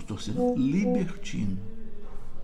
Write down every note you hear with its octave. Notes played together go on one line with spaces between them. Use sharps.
B3
B3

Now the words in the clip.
estou sendo libertino.